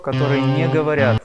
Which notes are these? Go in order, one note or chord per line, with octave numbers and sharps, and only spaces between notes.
C3
A2